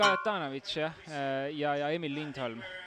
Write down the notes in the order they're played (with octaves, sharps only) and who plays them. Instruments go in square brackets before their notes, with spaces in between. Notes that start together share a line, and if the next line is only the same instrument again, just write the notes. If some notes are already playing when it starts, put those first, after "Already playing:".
[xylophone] C6 C#6 F6 F#6 D7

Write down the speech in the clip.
Kajatanovitš jah, ja, ja Emil Lindholm,